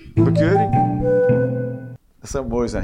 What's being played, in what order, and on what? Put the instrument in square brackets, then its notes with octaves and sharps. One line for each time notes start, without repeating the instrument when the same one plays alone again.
[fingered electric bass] A2 E3 A3 [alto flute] E4
[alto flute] D5
G5
[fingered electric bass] B2 F#3 A3 D4 [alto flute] G5
[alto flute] B4
[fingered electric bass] B2 A3 C4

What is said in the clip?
Bekeuring. Dat zou mooi zijn.